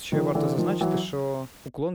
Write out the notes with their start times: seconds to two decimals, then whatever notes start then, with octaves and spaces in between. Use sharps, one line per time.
0.12 D#3 F3
0.35 D3 E3
0.57 D#3 F3
0.81 E3 F#3